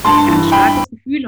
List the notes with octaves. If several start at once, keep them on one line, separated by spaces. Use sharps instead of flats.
G2 A5 C6
E3
G2 G5 B5